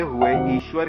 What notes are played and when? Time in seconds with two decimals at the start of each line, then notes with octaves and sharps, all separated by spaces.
0.21 F5
0.32 F2 C3 D#3 F#3 F#5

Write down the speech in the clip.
हुए ईश्वर